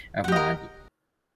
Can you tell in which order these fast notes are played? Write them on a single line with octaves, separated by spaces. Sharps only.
F#5 G4 D#5 A#4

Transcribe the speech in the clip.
v mládí.